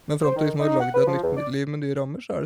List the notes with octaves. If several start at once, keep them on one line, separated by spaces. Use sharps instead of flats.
C5
D#3
D#4
F#5
B4
F3
E2
D5